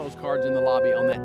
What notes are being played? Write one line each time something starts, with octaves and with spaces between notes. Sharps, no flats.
C5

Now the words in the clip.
those cards in the lobby on that